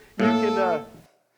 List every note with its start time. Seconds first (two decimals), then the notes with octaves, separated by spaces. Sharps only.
0.20 A2 A#3 A4